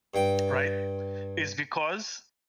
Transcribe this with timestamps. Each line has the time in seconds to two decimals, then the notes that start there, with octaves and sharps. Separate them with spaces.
0.14 G2 G5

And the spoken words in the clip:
right, is because